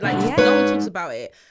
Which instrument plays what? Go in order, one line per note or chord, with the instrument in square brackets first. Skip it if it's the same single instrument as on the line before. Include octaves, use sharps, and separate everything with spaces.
[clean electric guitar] B1 D3 F#5
[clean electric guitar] G#3 D#4 [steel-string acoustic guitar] B4 C#5